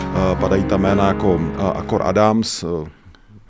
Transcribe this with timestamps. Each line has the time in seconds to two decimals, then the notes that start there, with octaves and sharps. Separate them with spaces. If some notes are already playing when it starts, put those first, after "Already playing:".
Already playing: C#2 C#3 F#3
0.15 C#2
0.39 C4
0.63 D#3
0.87 G#3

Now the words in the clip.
padají tam jména jako uh, Akor Adams, uh,